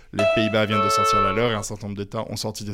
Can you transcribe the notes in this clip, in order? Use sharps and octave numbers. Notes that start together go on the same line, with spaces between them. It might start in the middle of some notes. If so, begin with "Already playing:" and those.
E5
A4 C#5